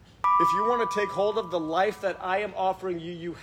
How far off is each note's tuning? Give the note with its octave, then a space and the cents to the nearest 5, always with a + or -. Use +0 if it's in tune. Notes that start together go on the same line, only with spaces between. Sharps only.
B5 +0 D6 +5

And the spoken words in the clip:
if you want to take hold of the life that I am offering you, you